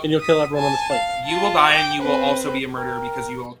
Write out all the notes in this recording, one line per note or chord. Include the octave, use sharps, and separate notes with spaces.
D#6 B6
G#5 A5
F5
F4 A5
G5 D6
C4 B4
A#4 G5